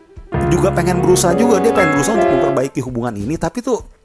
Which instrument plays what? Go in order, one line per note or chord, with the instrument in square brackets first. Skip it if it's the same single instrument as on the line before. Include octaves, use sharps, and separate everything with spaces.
[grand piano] C#2 F4
[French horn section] G#2 A#3 F#4
[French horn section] F#3 B3 C#4 [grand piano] G3 G#4
[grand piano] E6 G#6 C7
[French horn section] F3 C#4 F4 [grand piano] G4 E5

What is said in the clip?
juga pengen berusaha juga dia pengen berusaha untuk memperbaiki hubungan ini tapi tuh